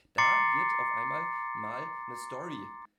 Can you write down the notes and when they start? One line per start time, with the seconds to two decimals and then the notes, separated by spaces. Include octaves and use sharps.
0.18 A#5 C6 D6 A6 C7 C#7